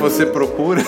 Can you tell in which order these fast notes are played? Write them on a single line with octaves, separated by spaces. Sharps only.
D#4 C#5 B4